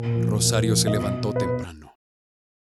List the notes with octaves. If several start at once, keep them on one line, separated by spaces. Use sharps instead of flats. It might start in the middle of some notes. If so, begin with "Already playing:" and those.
Already playing: A#2
F3
A#2
F3
B2 D#5
B2 B4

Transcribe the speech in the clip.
Rosario se levantó temprano.